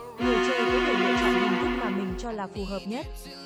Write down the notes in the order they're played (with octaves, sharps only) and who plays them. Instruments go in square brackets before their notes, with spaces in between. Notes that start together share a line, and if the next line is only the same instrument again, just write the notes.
[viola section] B3 F4 F#4